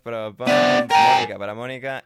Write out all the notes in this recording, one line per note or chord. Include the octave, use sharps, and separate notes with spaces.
B3 D4 D5
A#4 G5 G#5 A#5